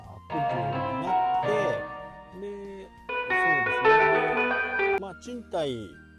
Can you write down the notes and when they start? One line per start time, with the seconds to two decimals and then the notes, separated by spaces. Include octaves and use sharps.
0.30 D#3 G#3 A#3
0.49 C#3 F3
0.73 C4 E4
1.07 F#4 A#4 F#5
1.43 D#3 D4 D#4 D5
3.09 B4
3.30 F#4
3.66 B4
3.85 A3
4.00 G4
4.15 B3
4.37 B4
4.51 G5
4.79 G4